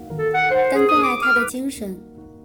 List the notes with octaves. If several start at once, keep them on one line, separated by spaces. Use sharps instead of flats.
A4
F#5
C5
G#4
D#6
D6
F6
B4